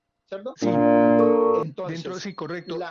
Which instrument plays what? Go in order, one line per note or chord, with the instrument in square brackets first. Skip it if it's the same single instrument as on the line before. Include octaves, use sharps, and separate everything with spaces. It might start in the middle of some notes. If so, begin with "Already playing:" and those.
[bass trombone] A#2 [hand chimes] D4
[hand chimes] A4 A#4 C#6